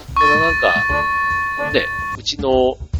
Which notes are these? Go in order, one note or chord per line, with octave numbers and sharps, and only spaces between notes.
C#6 A6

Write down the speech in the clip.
ただなんか、ね、うちの